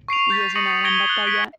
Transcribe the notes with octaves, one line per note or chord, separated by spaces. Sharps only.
C#6 C7 D7 F7
G6 A6 B6
C#6 D#6 A#6 C#7 D#7 F#7
C#6 G#6 A#6 D7 F#7 G7
F#6
B6 D7